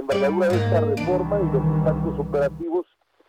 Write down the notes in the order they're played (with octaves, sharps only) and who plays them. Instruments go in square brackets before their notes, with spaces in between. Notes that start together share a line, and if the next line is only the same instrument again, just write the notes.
[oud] G3 D5
G#2 A#3
[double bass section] C2 D#3 E3 [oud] D4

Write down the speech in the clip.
envergadura de esta reforma y los impactos operativos,